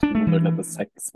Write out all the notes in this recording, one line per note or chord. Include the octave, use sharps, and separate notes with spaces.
D4
A3
E3